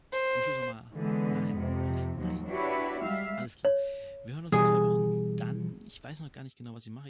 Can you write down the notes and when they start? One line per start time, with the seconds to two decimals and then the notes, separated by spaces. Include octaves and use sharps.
0.13 C5
0.93 D3 E3 G#3 B3
1.55 F2 C3
2.17 D#2 F3 F#3
2.47 D4 E4 F#4 G4 B4 C#5
3.02 G3 G#3 E5 F5
3.65 C#5
4.52 B2 E3 G3 G#4